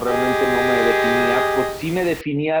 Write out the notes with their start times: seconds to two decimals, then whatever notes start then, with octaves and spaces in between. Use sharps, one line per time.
0.05 G4 G#4 D#5